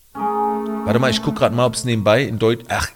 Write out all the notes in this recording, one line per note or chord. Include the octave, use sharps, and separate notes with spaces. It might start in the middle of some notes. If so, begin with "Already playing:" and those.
A3 C#4 G#4 A#4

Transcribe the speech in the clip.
Warte mal, ich gucke gerade mal, ob es nebenbei in Deutsch, ach,